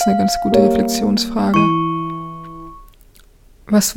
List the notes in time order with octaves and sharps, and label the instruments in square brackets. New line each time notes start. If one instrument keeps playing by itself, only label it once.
[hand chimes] F5
[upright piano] G3 A#3 C#5
[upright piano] E3 D#7 [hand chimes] C#6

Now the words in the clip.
ist eine ganz gute Reflexionsfrage. Was